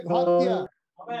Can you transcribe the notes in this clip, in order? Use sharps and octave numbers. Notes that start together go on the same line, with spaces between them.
F3
F3
F#3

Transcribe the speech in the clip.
घात किया।